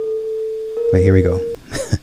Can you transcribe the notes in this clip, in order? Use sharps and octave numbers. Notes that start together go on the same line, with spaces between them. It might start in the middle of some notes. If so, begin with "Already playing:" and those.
Already playing: A4
A#4